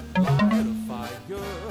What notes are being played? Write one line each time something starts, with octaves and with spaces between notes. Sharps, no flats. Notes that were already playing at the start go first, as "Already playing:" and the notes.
F#3
C#3
G#3
A3